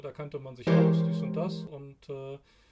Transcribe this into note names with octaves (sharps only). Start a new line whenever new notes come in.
E3 G#3 G4 A#4 C5 C#5